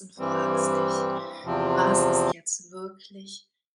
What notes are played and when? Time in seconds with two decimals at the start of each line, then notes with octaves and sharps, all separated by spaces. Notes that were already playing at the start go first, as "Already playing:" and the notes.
0.18 G2 E3 G3 C4
1.43 E2 C3 F3 C4